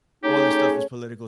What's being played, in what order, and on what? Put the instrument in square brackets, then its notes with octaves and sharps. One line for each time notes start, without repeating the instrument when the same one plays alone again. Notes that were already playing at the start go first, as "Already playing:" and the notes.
[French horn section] A3 C#4 G#4 [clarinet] D#4 [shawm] G4 [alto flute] C#5